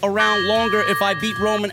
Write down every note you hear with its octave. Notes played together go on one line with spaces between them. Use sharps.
D6 G#6 A#6 G7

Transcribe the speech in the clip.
around longer if I beat Roman